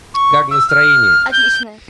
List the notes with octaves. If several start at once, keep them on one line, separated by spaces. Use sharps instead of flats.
C#6
E6
F6
G6